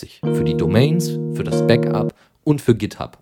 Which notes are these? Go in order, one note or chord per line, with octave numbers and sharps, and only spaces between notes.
D#3 A#3 F4 A#4
D#3 A#3 F4 A#4 C#5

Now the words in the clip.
für die Domains, für das Backup und für GitHub.